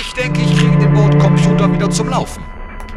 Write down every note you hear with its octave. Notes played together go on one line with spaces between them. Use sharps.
D3 F3